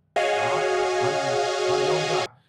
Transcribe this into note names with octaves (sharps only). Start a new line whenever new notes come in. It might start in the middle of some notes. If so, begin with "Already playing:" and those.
F#4 G#4 C#5 D#5 F5 G#5